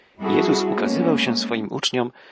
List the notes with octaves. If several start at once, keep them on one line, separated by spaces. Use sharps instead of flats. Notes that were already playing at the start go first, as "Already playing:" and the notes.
G3 C4 E4 F#4 G#4 A4
G#3 A#3 B3 C#4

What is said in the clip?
Jezus ukazywał się swoim uczniom